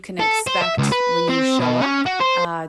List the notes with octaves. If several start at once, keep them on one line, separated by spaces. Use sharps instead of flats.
A4
C5
E5
C#2
B4
C4
B2
C#4
F#4
C5